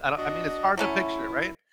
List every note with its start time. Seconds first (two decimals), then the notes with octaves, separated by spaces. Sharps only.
0.17 D4 F#4 D#5
0.78 F#3 A3 C#4 E4